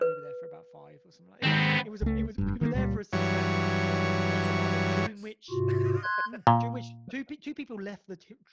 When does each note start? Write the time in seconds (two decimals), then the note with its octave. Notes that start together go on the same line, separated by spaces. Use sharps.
0.01 B4
1.43 D#2 G#2 D#3 B3 C4
2.02 C#2 A3
2.38 F1 G2
2.61 D#3 A3 A#3
2.74 C#2 A#2 F3 G3
3.13 G2 E3 F#3 C#5
5.50 G#2 C3 F4 F#4
6.03 C6 F#6 G#6
6.47 A#2